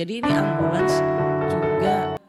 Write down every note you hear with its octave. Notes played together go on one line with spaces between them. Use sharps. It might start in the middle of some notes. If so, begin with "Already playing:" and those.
D4
D3 E4
F#2 E4
F#4
D3 E4
D3 F#4
A4
F#2
A4
F#2
F#5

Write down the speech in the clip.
Jadi ini ambulans juga